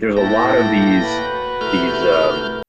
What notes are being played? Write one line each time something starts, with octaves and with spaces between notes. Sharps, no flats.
A2 A#3 E4 F#4 G5 A5 A#6
F#4 B4
C3 A3 E4 A#4 F6 G6